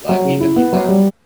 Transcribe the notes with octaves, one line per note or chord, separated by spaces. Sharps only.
F#3
C#3
E4
B3
F#3
G3